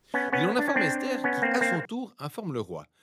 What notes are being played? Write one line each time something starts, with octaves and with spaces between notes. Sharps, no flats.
B3 C#4
B3 C#4
D4
C#4
C4 D4
B3 C#4
A#3 C4
A#3 C4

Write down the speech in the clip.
Il en informe Esther qui, à son tour, informe le roi.